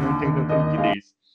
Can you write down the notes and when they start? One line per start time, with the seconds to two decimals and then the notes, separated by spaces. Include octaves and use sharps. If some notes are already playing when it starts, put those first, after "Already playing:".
Already playing: D#2 D3
0.21 D#2
0.50 D#2 D#5
0.78 G#3 F5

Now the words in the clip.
não tem tanta liquidez.